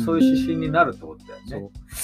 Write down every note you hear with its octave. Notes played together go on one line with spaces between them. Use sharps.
C4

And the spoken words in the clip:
そういう指針になるってことだよね。